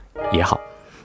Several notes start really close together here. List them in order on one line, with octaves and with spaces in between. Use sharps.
A#4 D#5 G#4 D5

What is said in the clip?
也好，